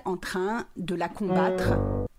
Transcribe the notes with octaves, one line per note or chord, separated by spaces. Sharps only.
F#3
G1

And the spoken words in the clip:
en train de la combattre